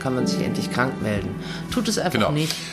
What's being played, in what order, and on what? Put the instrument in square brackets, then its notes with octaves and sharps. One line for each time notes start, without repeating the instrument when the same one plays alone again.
[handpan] D#3 F#3 G#3 C#4 D4 A4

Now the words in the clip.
kann man sich endlich krank melden. Tut es einfach Genau. nicht.